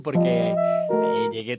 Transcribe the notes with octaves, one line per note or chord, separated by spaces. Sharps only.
F3 G3 D#5
E5
A3 F#4 A#4